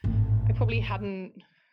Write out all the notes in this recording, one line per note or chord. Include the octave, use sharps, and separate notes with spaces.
G#1 A2